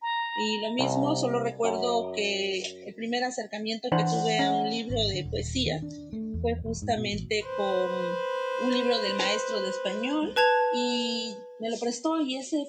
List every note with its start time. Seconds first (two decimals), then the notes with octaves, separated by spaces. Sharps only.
0.02 A#5
0.79 C2
1.64 F#2
3.92 E3 D4 C5 F#5
4.39 C#4
4.90 G#1
5.13 D3
5.25 D#1
5.65 D#3
5.82 D4
6.13 A3
6.34 E2
6.65 E1
6.82 G#2
6.96 B2
7.12 A1
7.45 B4 C5
10.36 B4 A5 G#6 F7